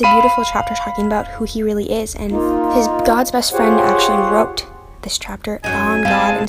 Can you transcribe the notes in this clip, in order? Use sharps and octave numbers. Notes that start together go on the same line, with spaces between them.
F5 B5 D#7
A#3 D#4 F4
F4 G4 G#4 C5 C#5 F#5
F#2 F#3 D#4 G#5
G#3 C4 E4 G4 F5 A5